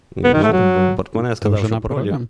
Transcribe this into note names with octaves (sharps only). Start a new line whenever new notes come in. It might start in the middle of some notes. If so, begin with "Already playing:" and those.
B3
D#3
A3
F#3